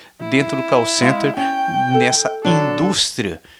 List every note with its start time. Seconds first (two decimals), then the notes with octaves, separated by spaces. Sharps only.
0.21 E4
1.01 G#3 E5 F5
1.37 C#4 G5
1.94 A4
2.45 D3 F#3 D4 A4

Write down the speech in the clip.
dentro do call center nessa indústria